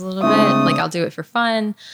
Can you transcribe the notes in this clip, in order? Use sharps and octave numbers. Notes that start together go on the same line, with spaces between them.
C#3 G#3 A3 C4 D4 E4 D#6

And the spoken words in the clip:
a little bit. Like I'll do it for fun